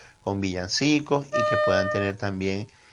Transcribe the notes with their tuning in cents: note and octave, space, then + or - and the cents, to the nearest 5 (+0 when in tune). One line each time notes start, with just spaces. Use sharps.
D#5 -45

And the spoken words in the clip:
con villancicos y que puedan tener también